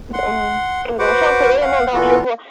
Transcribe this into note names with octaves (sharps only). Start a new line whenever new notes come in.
F#5 C6
F#4 B4 C5 F#5 D6
F5 F#5
A#2 E3 B3 F4 F#4 A4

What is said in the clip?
嗯，对的。上次我也梦到师傅，